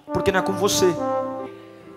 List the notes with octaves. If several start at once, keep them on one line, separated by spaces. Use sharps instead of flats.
D4
D4
D4
C4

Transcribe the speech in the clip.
Porque não é com você.